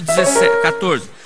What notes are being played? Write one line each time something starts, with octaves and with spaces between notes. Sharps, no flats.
E5
C#5
C#4
A#4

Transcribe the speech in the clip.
17, 14.